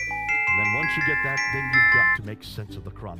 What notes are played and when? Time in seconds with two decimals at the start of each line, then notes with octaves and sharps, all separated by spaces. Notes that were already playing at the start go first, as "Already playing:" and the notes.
Already playing: B6 D7
0.11 G#5
0.29 F6 C7 E7
0.47 C6 C7 E7
0.65 G#5 B6 D7
0.83 G#5 G#6 B6
1.01 F6 A6 C7
1.19 C6
1.37 G#5 B6 D7
1.55 G#5
1.73 E6 A6 C7
1.92 C6 A6